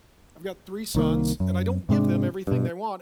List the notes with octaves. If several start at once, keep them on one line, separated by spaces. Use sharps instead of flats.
C2 D#3 A#3
F#2
G#2 C3 G#3 D4
G2 B2